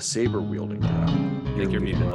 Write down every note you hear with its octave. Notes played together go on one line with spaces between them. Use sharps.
G#2
E1 E2 A2
C#3 G3 C4
B1 C#3
E1 D2 A#2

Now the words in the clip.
saber wielding drow. You're, You're you're muted, muted, Laura.